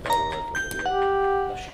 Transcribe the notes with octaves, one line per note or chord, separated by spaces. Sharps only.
A#5
G6
G4 F#5